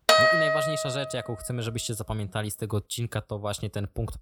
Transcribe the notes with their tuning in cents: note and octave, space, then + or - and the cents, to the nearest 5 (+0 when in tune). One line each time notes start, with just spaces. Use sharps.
D#5 +30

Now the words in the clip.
No i najważniejsza rzecz, jaką chcemy, żebyście zapamiętali z tego odcinka, to właśnie ten punkt